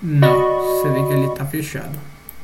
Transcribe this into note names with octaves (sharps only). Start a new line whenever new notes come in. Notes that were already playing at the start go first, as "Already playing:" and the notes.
F#4 D5 D#5 B5 C#6